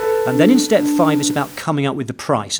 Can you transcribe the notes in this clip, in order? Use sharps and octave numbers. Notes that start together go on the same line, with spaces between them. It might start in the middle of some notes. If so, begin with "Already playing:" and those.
Already playing: A4 B4
D4
D4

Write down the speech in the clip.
And then in step five, it's about coming up with the price.